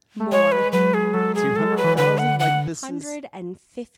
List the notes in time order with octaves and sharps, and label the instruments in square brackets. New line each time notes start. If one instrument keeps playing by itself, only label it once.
[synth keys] A3
[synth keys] G#3 [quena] C#5
[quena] B4
[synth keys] F#3 [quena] B4
[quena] G#4
[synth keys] F#3 [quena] A4
[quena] G#4
[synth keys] G#3 [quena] A4
[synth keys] F#3
[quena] B4
[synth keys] E3
[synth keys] D3 [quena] B4
[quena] F#5
F#5